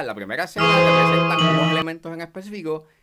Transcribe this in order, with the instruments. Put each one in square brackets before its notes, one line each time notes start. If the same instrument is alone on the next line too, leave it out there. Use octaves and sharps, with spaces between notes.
[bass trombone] E3 [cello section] G#4 C5 [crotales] C#6 D#6 F6
[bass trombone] D#3 [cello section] E3 E5 [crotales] F#7